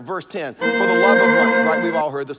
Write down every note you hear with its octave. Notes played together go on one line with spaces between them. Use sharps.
A#3 C5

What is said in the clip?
Verse 10, for the love of money, right? We've all heard this.